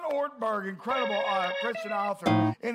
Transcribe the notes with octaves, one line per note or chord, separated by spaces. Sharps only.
C#5 A#5
E5
A2 F3 D#4 F5